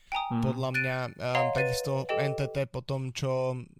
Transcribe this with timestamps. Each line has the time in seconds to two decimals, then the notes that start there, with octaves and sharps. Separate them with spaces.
0.12 G5 G#5 A#5 D#6
0.74 F#6 A6 D7 D#7
1.35 C#5 D#5 F5 F#5 A#5 C6
1.56 B4 A6 D#7
2.09 G4 A4 D#5 G5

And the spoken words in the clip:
Mm-hmm. Podľa mňa um, takisto NTT po tom, čo